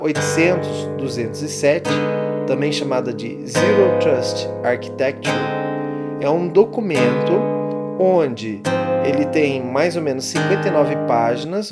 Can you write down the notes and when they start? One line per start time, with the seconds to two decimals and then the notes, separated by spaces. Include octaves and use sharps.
0.15 G2 D3 G#3
1.85 D3 G#3 B3 D#4
3.55 G#2 F3 G#3 B3
5.25 D3 G#3 C4 D#4
6.95 D3 G#3 B3
8.65 G#2 F3 C4
10.35 D#3 G#3 D4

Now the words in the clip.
800-207, também chamada de Zero Trust Architecture, é um documento onde ele tem mais ou menos 59 páginas,